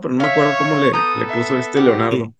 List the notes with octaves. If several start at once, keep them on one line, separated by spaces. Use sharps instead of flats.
C#5 E5 F5
B3 A4 A#5 D#6 G6
E5
G4 F#5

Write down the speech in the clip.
Pero no me acuerdo cómo le, le puso este Leonardo.